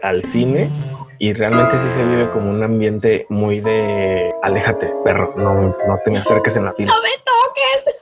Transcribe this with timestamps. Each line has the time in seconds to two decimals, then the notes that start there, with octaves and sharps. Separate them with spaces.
0.24 C4
0.35 F3
0.49 D3
0.64 D3
0.79 C3
1.52 F2 E4 E5 D#6 F6 C7
3.64 E4 A#4
4.45 C#3 C#4 D4
5.37 G#4 A4 B4 C5 E5 F5
5.62 F4 F#4 B4
5.79 G4 C#5 D#5 F5 F#5
6.26 E4 F4 C5 D#5 B5 C6
6.46 F4 C#5